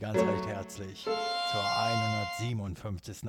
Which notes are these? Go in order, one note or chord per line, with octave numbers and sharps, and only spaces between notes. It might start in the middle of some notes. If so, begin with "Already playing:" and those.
F#3 A3 C#5
A4 F5 C6